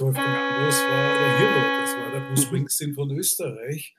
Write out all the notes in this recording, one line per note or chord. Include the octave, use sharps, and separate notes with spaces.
C#4 B4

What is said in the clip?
Wolfgang Ambros war der Hero, das war der Bruce mhm. Springsteen von Österreich.